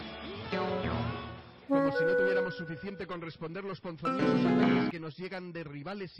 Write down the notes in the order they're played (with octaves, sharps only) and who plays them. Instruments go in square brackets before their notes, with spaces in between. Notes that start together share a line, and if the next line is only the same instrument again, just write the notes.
[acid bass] F#3 [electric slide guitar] G#4 A4 D5
[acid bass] E2 [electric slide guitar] A#2
[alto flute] C#4
B4
[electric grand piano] C4 E6
[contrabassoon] B1 [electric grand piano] D3 C4
[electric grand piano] F4 G#4
C#2 G#3